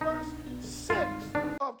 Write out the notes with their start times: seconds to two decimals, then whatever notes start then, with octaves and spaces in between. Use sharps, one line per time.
0.01 C2 B2 B3 D4 D#4
0.46 C2 B2 B3 D4
0.89 G2 D#3 G#3 C4 D#4 F4
1.34 D#3 G#3 C4 D4 D#4